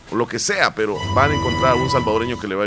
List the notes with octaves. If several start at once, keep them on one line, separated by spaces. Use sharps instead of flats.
G1 E2 B5